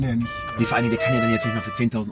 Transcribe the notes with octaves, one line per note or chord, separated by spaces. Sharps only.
D5
A#4
E5
D5